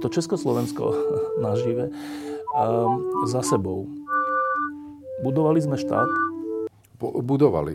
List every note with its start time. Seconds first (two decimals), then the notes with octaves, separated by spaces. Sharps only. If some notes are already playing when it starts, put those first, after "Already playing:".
Already playing: E4
0.33 D4
0.80 A4
1.27 B4
1.74 D4
2.20 A4
2.48 B5
2.52 F#5 A5
2.67 F#4
2.83 G5 B5
3.14 D4 B5 D6
3.45 A5 C6
3.62 D4
4.08 C5 D6 F#6
4.55 D4
5.02 C5
5.49 D4
5.95 E4 D6 F#6
6.42 A4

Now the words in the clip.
to Československo nažive, za sebou. Budovali sme štát? Budovali,